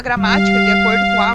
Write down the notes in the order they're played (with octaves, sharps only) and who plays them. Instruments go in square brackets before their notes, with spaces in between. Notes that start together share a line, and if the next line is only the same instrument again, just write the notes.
[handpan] G3 [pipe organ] F5